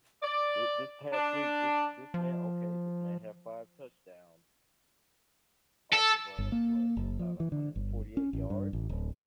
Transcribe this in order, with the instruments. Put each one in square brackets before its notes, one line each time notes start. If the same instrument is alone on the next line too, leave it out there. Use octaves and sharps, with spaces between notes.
[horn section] D5
D4
[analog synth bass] F3
[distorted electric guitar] A4
[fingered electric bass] G1
A#3
F#1
F3
E3
D3
G1
C#4
A1
G2
A1
D1